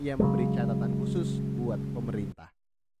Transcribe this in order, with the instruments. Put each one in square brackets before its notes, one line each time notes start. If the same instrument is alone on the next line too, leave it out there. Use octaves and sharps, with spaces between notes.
[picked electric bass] C#3 F#3 G#3